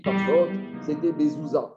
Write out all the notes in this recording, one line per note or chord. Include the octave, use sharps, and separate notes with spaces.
A2 E3 G3 G#3 B3 E4
C#3 F3 A#3 D#4